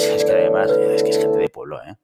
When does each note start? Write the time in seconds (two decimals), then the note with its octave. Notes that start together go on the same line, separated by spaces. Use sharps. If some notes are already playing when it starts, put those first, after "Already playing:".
Already playing: E2 D3 A3 E4 A4 B4 D5
0.20 D5
0.28 C#5
0.69 B4